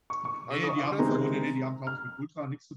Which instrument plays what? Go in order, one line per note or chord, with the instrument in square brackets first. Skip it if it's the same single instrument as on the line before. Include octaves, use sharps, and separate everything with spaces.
[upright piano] C#6
C#6
D#6
C#6
C6
C3 D#3 G#3 C4 D#4 A#5
F6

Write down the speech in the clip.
nee, also die haben so, nee, nee, die haben, glaube ich, mit Ultra nichts zu